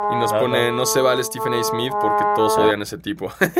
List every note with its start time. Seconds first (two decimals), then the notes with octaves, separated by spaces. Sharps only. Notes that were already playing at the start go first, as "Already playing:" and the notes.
Already playing: G#3
0.38 A3
1.37 A3
1.89 G#3
2.38 A3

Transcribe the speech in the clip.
Y nos No, pone: no. se vale Stephen A. Smith porque todos Ah. odian a ese tipo.